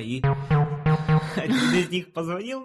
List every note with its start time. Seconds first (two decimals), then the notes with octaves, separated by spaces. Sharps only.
0.24 C#3
0.51 D#3
0.54 D3
0.86 D#3
1.09 D#3